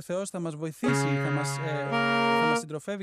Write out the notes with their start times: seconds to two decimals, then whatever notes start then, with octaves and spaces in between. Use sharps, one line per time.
0.84 C#3 C#4 G#4
1.91 A#3 A#4